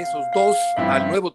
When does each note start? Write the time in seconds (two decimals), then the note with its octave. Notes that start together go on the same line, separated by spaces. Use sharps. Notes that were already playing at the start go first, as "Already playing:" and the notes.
Already playing: C3 F5
0.33 F5
0.77 G2 F3 C4 E4 E5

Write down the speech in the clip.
esos dos al nuevo